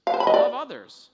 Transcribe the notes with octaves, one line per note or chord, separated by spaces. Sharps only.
F5
C5
B5
D#5
D5